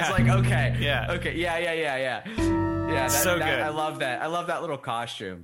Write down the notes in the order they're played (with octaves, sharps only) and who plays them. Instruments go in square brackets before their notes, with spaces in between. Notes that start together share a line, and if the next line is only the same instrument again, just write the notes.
[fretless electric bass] D1 B2 A#3
[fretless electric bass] G1 F#2 [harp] E4 [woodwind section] D5 E5 A#5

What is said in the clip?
was like, okay, Yeah. okay, yeah, yeah, yeah, yeah, yeah. That, So that- good. I love that. I love that little costume.